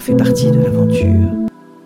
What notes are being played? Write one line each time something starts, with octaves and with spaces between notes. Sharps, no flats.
B2 F#3 A3 C4 B4
B4
C3 D#3 A3
A2 E3 A3
F#2 F#3 A3 E4
A3